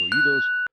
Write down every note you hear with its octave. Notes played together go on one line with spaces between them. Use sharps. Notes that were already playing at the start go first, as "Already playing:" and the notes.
Already playing: F7
F#6